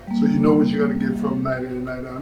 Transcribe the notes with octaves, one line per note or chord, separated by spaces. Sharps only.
G3 A#3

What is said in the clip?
So you know what you're gonna get from night in and night out.